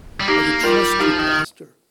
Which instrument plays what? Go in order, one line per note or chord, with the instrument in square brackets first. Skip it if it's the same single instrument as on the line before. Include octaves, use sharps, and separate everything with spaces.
[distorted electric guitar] G3
[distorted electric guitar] A#3 [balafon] D#4 G4
[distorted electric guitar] G3 [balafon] F4 A#4
[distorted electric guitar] F3 [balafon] D#4 G4
[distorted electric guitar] D#3